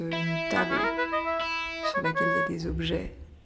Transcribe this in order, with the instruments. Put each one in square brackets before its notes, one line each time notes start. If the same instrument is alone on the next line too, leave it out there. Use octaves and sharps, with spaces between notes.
[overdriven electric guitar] E4
[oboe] B3
C#4
G#4
A#4
B4
D#5
E5
[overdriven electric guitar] E4
[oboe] D#5
C#5
B4
C#5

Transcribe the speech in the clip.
euh, une table sur laquelle il y a des objets